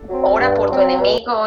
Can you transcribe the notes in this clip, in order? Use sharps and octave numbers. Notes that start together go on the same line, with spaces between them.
F#3 C4
G2
F#3 C4
B2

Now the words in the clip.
ora por tu enemigo.